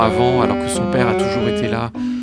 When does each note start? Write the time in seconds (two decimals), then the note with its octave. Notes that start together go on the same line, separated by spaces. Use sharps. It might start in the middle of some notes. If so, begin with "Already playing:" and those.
0.01 F3
0.09 F#3
0.41 G3
0.75 F3
0.96 F#3
1.19 G3
1.40 G#3
1.63 G#3